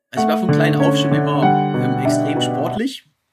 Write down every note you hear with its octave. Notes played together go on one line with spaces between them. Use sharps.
A3 F#5
D3
C#4
D3
G3 F#5
B2
D4 E5
B2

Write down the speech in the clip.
Also ich war von klein auf schon immer ähm, extrem sportlich